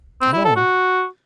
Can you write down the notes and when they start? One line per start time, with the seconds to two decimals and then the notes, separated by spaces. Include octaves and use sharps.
0.21 C4
0.33 E4
0.45 A4
0.56 F#4